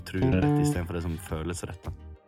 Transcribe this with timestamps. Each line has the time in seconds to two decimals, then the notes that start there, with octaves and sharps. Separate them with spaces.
0.22 C3
0.32 F#2
0.42 D3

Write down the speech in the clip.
tror er rett, istedenfor det som føles rett.